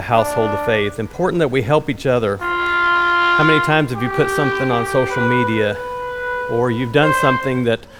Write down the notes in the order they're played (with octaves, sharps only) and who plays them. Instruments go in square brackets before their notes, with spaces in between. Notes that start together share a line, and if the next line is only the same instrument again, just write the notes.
[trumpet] D4
F4
G4
G4
B4
B4
C5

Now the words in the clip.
household of faith. Important that we help each other. How many times have you put something on social media or you've done something that